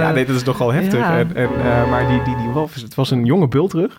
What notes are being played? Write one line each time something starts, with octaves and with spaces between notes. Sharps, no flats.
D#2 B2 B3 C#4 G#4 A5